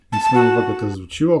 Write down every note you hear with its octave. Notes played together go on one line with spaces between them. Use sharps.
A5
A5
F#4